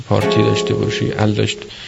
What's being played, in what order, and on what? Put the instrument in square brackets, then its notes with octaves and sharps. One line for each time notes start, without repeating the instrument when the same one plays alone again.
[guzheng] F3 G#3 A3 C#4 F#4